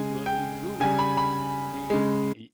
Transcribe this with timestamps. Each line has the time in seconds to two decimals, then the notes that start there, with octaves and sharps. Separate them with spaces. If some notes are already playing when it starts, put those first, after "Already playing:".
Already playing: C#3 G#3 G#5
0.26 G5
0.80 C#3 G3 G#5
0.99 B5
1.17 B5
1.90 C#3 G#3